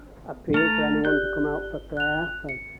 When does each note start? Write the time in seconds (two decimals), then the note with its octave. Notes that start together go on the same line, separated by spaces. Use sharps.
0.54 A3 A#5 F6 A6
1.05 G4 D5 F#6 G6
1.97 F#6 F7
2.49 C#7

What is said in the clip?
appealed for anyone to come out for prayer, for